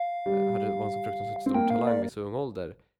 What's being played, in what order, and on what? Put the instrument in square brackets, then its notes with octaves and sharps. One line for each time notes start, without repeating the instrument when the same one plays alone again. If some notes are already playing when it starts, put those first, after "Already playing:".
Already playing: [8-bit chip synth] F5
[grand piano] G3
C4
[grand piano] A#3 [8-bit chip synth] G5
[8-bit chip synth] F5
D5